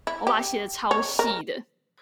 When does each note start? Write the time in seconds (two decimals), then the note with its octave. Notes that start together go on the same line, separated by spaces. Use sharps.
0.07 E4
0.27 G4
0.91 C#5
1.19 A#4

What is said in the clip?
我把它写的超细的。